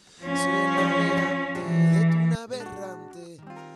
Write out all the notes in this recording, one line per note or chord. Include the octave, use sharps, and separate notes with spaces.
F3 C#4
E3